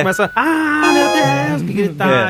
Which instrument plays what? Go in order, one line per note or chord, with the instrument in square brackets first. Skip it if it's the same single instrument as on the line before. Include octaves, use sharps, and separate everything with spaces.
[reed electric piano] F#6
[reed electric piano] F4 [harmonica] G#5
[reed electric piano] C5 D#5
C#3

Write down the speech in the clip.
começam, ah, meu Deus, que gritar, É.